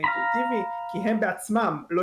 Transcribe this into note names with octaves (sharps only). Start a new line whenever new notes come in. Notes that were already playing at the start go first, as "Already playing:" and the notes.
F5 A#5 B5